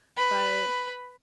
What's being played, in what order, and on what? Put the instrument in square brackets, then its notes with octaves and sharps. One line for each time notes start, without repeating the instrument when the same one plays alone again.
[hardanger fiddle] B4 B5